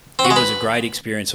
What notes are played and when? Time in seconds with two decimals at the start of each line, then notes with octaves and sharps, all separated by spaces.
0.19 C4
0.25 F#4
0.30 G#3
0.36 B4